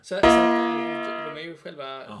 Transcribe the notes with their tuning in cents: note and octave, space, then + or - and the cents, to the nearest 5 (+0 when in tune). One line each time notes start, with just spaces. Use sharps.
A#3 +30 F4 -45 D#5 +25